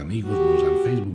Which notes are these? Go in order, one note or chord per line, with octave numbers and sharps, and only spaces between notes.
F#4 G4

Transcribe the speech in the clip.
amigos, no usan Facebook,